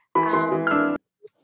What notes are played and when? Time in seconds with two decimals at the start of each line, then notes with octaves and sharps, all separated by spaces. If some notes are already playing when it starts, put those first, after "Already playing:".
0.15 E3 B5
0.33 E3 C6
0.52 E3
0.67 F6
0.71 D4 E6